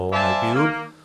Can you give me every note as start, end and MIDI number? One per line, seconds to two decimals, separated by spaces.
0.12 0.53 72
0.12 0.53 74
0.12 0.53 76
0.12 0.53 77
0.12 0.53 80
0.12 0.53 81
0.55 0.83 58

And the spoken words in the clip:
ona du,